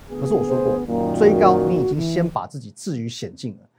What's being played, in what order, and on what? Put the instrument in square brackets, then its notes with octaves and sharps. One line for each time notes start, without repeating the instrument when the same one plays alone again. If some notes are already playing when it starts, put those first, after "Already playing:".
[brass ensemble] D2 B3 G#4
[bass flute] C5
[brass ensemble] F#2 A#2 D#3 [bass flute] A#3
[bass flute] F#4
E3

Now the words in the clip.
可是我说过，追高你已经先把自己置于险境了。